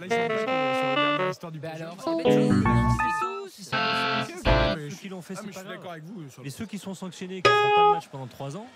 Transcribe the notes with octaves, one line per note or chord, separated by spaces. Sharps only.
A#3
A3
C4
D4
F#3
E4
D3 G#3 B3
G2 B2
B1 A#2 A5 C#6
A5 D#6
E6
C3 A3 F5
A1 F2 C3 G3 D4 C5 E5 G6
G#4